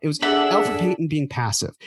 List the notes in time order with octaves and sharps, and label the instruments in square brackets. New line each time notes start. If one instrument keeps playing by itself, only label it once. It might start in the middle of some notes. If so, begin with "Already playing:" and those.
[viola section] D4 G#4 [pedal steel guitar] A4 F#5 [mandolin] E5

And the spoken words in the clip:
It was Elfrid Payton being passive.